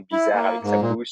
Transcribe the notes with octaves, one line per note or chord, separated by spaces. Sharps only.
E4
A#3
G#2
A#2